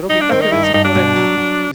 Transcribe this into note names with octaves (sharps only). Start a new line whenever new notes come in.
G3 D#4
D4
D#3 C4
D#4
G2 E4
D#4
G2 D#4
D4
B2
F#3
F#3